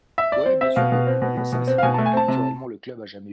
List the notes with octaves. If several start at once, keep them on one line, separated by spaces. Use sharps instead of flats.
E5
D5
C4 C5
C4 E5
B2 F5
B2
C4
B2
B2
B2
C4
F5
B2 G#5
A5
A3
G#5
C4 A5
C3